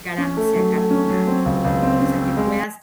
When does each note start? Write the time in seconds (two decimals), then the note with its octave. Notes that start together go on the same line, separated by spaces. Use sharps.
0.18 C#4
0.37 A3
0.55 F#3
0.73 A3
0.91 C#4
1.10 F#3
1.27 C4
1.46 C#2
1.64 C#2
1.82 C4
2.00 C#3
2.18 C4
2.37 G#3